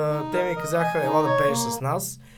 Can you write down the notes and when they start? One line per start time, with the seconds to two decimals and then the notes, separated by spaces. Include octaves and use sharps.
0.10 D#4
0.33 A#4
0.56 D#5
0.79 G#5
1.03 D#4
1.26 C#5
1.48 A#3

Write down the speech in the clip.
те ми казаха, ела да пееш с нас.